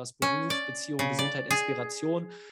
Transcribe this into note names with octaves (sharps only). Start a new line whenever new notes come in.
C#4
D5
C#3
D5
G#4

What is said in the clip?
hast Beruf, Beziehung, Gesundheit, Inspiration.